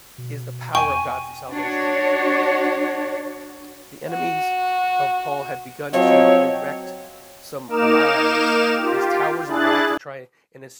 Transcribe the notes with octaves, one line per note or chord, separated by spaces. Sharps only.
B2
E2 G5 G#5 C#6
D4 F#4 C#5
F#4
F3 F#3 C4 C#5 D#5 G5
A#3 D#4 A#4 D6 F6 E7
F4 G4
D4 E4 G#4 F#6 A6